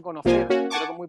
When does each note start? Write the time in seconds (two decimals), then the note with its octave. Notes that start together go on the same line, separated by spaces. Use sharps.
0.25 C2 F3 A#3 F4 C5 G#5
0.50 A#3 C#4 F#4
0.70 F#5 G#5 A5 C#6 D6